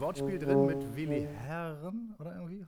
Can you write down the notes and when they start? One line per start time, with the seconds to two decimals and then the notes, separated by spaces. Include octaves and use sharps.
0.16 C#3
0.45 C#3
1.06 D3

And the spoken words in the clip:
Wortspiel drin mit Willi Herren oder irgendwie?